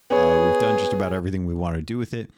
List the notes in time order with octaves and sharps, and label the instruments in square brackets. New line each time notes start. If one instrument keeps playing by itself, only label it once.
[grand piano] B3 C#5 [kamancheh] G#4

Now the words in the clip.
Uh, we've done just about everything we want to do with it.